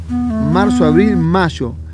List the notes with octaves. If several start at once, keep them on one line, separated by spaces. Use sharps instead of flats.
B3
A3
B3